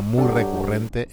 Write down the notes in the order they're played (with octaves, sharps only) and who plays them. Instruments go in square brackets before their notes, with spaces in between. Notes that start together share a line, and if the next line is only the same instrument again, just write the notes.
[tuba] G2 [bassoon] F#3 [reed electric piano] D4 A4 [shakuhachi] G4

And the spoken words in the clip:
muy recurrente